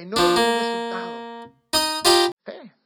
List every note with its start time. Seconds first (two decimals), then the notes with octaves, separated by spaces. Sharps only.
0.16 F3 D4
0.36 A#3
1.73 D#4 D#5 D#6
2.05 F4 G4 D#5 G5 A#5 B5